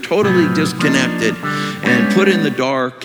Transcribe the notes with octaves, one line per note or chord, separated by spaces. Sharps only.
A2 C3 F3 F#3 B3
F3 A#3 C4 D4 D#4
D3 G3
G3 G#3 B3 C#4 D4 C#5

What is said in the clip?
totally disconnected and put in the dark